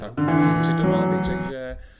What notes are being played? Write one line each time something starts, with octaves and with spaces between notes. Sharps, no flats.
D3
E3
F#3